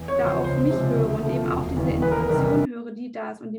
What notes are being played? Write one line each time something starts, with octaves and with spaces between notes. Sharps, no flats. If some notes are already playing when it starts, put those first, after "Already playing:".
Already playing: E2
C#5
C#3 F3
C5
C#2 C5
C3 F3 G#3
D2
C3 F3 A3
E1
D#2 C#3 E3 G3
E2 B4
A#4
C3 D#3 G3 A#4